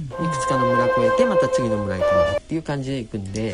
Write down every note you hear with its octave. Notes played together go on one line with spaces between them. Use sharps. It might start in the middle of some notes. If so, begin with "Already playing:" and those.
C5
D5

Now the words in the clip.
いくつかの村越えてまた次の村に泊まるっていう感じで行くんで。